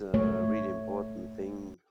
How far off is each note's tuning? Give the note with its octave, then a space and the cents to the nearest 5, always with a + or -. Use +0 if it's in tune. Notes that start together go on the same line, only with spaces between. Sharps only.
A3 +0 C#5 +0